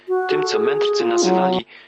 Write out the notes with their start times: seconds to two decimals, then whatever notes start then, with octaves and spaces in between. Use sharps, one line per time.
0.08 F#4
0.31 A4
0.54 G#4
0.77 G#4
1.00 F4
1.23 F#3